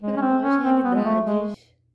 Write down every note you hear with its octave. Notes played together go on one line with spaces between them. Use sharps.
G#3
C#4
C4
C#4
C4
B3
G#3
A3
G#3